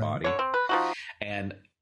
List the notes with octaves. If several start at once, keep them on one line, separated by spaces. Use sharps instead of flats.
D3 C#5
C4
B4
F3 D#4 F#4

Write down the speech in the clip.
body. And